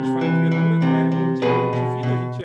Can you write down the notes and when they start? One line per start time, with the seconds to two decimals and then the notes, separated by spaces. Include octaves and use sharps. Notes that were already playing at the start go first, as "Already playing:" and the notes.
Already playing: C3
0.21 E3
0.52 E3
0.82 C3
1.12 C3
1.42 B2 G#4 B4
1.73 B2
2.03 B2